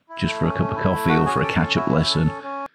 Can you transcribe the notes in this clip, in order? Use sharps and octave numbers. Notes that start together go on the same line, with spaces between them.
E4
A3
C#4
A3
E4
A3
F#4 F#5
C#4 G#4 G#5
G4 A4 G5
C#4 F4 F5
E4 F#4 E5
C#4
A4
C#4
C#4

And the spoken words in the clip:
just for a cup of coffee or for a catch up lesson,